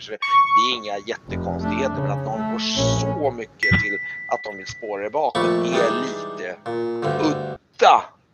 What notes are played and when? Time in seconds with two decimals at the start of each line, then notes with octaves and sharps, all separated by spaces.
0.22 C#6
1.28 F1
1.60 A3 D4
1.94 C#3
2.35 A3
2.75 A#1 C#4
3.63 B6
5.35 F2 A#2 A3 B5 C#6 D6
5.72 E3 G3 G#3 D4 D#4
6.66 A#2
7.03 D2 G2 D3